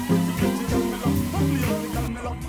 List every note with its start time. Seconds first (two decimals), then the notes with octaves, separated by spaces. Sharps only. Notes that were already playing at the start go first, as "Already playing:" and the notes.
0.09 G#2 F3 G#3 C4 F4
0.42 G3 C4 F4 A#4
0.72 G3 C4 F4 A#4
1.05 F2 D#3 G3 C#4
1.36 F2 D#3 G3 C#4
1.68 G#3 D#4 A#4